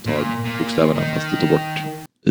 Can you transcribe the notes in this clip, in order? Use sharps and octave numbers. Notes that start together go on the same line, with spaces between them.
A#2
A#2
D#3